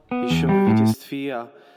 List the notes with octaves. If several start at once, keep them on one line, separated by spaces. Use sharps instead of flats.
B3
E2
G3
A2